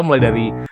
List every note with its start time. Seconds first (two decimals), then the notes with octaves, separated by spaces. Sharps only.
0.19 B1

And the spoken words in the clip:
mulai dari